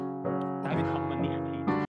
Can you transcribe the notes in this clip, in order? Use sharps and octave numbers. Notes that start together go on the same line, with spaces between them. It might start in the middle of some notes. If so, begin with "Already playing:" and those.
Already playing: C#3 F#3 C#4 F#4
C#3 F#3 C#4 F#4
F#2 C#3 E3
F#2 C#3 E3
D3 G3 D4 F#4